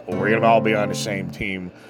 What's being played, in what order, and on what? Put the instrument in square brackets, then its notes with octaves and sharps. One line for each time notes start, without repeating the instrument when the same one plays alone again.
[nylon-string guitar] C#3 A3 [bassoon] C4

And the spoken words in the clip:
We're going to all be on the same team,